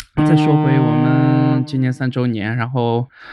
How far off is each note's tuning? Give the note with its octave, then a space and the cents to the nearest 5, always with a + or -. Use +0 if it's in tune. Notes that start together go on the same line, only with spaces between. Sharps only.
D#3 -35